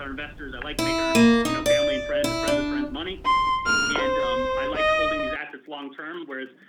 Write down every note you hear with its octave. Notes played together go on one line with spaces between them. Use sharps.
E4
A#3
D#4
D5
E4
D4
C6
F6
C5
D#5